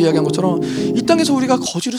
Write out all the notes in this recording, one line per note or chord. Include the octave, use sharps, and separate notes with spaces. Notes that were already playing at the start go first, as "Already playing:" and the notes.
Already playing: G3
D4 F4 G#4
D#3
G#3 D4 F4 G#4
C3
F3 G#3 D#4 G#4
A#2
G#3 D4 F4
D3
F3 C4 F4